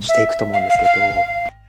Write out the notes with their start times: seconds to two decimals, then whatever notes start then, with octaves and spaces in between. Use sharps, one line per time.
0.09 E5
0.53 F5
0.70 F5
0.84 F5